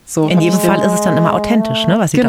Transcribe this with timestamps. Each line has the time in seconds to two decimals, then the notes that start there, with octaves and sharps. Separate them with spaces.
0.24 G#3
1.58 A3